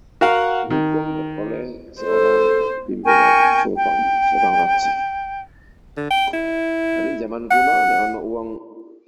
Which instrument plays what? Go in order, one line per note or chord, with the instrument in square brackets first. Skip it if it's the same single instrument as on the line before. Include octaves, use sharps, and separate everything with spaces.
[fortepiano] F#4 A#4 F5 F#5
D#3
[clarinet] A4 [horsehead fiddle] C5
[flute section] A#4 G5 G#5 C#6
G5
[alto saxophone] D3
G5
E4
F#5